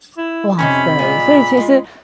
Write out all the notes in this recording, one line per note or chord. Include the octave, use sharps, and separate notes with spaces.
E4
F2 C3 C#4 D#4 B5
A#2 C#3 G#3 B3
G#3 F4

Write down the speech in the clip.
哇塞！所以其实